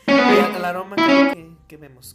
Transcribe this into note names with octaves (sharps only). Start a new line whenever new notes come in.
C#4
B3
G#3
E4
C#4